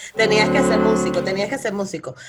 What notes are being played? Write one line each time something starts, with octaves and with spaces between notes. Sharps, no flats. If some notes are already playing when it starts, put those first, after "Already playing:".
D2 D3 F#3 C4